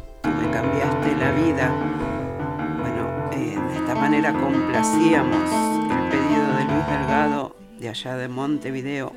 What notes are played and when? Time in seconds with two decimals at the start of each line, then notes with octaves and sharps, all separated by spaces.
0.24 D#2
0.43 F1
0.63 F1
0.82 D3
1.02 D#2
1.22 F1
1.41 F1
1.61 D3
1.81 D#2
2.00 F1
2.20 F1
2.39 D3
2.59 D#2
2.78 F1
2.98 F1
3.17 D3
3.37 D#3
3.56 F2
3.76 D#4
3.95 A3
4.15 D#3
4.34 F2
4.53 D#4
4.74 A3
4.93 D#3
5.13 F2
5.32 D#4
5.52 A3
5.71 D#3
5.90 F2
6.11 D#4
6.30 A3
6.50 D3
6.69 D2
6.88 D2
7.08 A3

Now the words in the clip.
tú me cambiaste la vida. Bueno, eh, de esta manera complacíamos el pedido de Luis Delgado de allá de Montevideo,